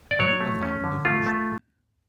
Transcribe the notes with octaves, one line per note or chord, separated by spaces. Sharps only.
D5
F#3 C#5
A3
C#4
D3
A3 F4
A3